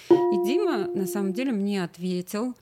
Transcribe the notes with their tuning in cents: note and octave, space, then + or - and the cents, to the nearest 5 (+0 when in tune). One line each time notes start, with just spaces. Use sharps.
F4 +10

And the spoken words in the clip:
И Дима, на самом деле, мне ответил.